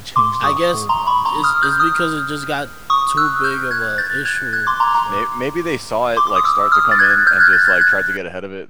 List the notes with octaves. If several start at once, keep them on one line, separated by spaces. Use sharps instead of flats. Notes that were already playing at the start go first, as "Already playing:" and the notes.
C6 D6
C#6 D#6
A#5 C6
B5 C#6
A#5 C6
D#6 F6
F6 G6
D#6 F6
C#6 D#6
E6 F#6
F6 G6
F#6 G#6
G6 A6
F#6 G#6
F#6 G#6
C6 D6
A#5 C6
A#5 C6
C6 D6
D6
D#6
D6 E6
D#6 F6
A6
F#6 G#6
F6 G6
F#6 G#6
G6 A6
F#6 G#6
F#6 G#6